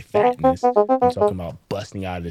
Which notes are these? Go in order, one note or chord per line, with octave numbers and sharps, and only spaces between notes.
G#3
B3
C4
B3
G#3
C4
B3
G#3